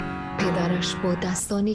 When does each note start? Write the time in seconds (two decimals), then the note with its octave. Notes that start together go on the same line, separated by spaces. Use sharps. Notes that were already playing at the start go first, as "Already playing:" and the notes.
Already playing: C#3 F#3 C#4 E4 F#5
0.38 E2 D#3 F#3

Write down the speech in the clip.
پدرش با دستانی